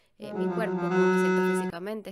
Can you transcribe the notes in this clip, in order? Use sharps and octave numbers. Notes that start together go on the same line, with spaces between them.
G#3
F#3
F3
F#3
F3
F#3